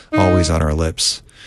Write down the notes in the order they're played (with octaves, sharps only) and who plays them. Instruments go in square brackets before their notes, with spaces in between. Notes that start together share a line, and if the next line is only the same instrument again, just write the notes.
[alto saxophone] D#4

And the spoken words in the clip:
always on our lips.